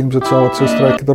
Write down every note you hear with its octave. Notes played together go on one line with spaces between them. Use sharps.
E4 G4 E5
A#3 D4 D#5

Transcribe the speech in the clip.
ilmselt saavad sellest rääkida